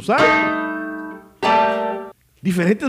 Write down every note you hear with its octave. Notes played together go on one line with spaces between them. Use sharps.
G3 A3 D#4
G3 A3 A#3 G4